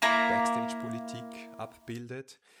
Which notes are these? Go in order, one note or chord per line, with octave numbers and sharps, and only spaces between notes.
A#3 E4 A#5